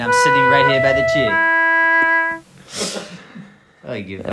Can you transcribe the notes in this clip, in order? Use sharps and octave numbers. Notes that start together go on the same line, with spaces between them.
B4
E5
E4